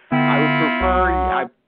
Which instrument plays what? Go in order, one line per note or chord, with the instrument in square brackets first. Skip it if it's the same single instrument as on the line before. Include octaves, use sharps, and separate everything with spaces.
[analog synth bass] D3 [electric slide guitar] B3 G5 [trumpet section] E4 F4
[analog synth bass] C2 [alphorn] F#3